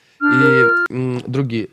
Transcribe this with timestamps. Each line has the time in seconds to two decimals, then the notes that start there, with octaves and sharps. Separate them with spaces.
0.20 D4 F6
0.39 A#4
0.59 F4